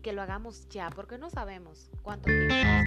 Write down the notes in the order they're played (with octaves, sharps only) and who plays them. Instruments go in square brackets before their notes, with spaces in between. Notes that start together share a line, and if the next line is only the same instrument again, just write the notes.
[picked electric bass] D2 A3 [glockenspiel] A6 C7
[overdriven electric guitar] C4
[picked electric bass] D#2 [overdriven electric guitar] G#2 [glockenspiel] B6